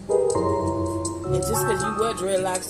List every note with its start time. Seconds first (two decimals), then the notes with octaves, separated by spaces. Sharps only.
0.09 G4 G#4 A#4 B4 D#5 G5
0.35 F#2 E4 C#5 A#5 C6
1.24 D2 A2 C#3 F#4 C#5 E6
1.53 G#5 A5 C#6 E6 G6
1.84 D#6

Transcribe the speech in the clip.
And just because you wear dreadlocks